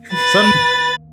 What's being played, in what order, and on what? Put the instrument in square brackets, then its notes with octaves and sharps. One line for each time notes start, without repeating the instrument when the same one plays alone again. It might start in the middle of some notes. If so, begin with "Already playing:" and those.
[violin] B4 A6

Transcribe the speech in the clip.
Son...